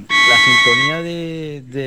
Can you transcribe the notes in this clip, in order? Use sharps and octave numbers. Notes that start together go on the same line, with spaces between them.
C#6 B6